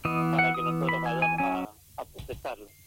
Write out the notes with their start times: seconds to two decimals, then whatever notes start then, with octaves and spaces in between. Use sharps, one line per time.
0.05 E3 B3 D#5
0.39 F#5
0.54 D#6
0.89 B5
1.06 G#5
1.22 G#5
1.38 F#3 C#4 G#5